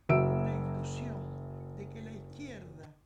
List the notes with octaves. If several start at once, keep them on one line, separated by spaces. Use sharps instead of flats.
F#1 F#3 E5 E6 D7